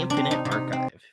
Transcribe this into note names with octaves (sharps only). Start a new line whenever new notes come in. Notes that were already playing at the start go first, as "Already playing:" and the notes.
Already playing: C3
D4
C4
D#4
C3
D#4
C4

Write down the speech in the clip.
Infinite Archive